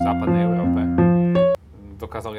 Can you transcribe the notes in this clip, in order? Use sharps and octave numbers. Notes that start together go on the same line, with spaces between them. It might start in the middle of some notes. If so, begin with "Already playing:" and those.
Already playing: F2 F5
F3
F2
F3
C#5